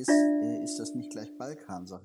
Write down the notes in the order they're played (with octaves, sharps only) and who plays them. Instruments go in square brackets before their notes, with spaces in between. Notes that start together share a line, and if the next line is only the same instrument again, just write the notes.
[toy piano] D4 F4 D5 E5